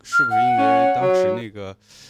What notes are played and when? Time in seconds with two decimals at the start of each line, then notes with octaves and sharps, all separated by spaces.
0.12 F6
0.31 F#5
0.58 C#4
1.01 F#3